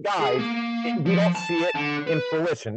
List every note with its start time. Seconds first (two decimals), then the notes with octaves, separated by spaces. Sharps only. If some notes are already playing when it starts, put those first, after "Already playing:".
0.20 G#4
0.39 A#3
1.06 F3
1.35 A5
1.75 D3
2.07 B4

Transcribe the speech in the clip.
guys. It, we don't see it in fruition.